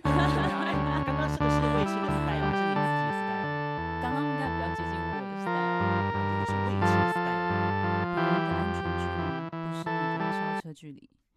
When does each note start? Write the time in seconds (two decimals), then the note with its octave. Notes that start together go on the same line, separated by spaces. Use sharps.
0.05 D2 C#4
0.39 G3
0.73 D2
1.07 D2
1.40 D2 D4
1.63 D4
1.74 G3
1.86 E4
2.03 D4
2.08 D2 E4
2.31 G4
2.42 G3
2.53 G4
2.76 D3 A4
3.10 G3
3.43 D3
3.78 E2
4.11 D3
4.45 E2
4.79 E2
5.13 G3
5.46 F3 A#4
5.80 G2
6.14 G2
6.48 G2
6.82 F3 A4
7.15 F3
7.50 G2
7.83 F3
8.17 E3 G4
8.51 F2
8.84 F2
9.18 E3
9.52 E3
9.86 E3 A4
10.20 G3 A4